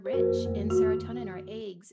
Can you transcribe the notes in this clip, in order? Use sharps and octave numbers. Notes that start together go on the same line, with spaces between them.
C5
F#2 F3 A#3 F#4 A#4
F2 D#3 A3
F#4